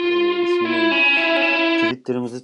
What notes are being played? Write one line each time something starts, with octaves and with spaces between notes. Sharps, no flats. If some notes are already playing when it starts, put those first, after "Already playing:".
Already playing: F4
E4
C#4
E4
C#4
E4